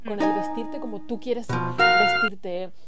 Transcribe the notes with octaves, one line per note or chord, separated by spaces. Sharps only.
D#4 D#5 G#5
B2 F3
F#4 A#4 F5 F6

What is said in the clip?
Con el vestirte como tú quieres vestirte,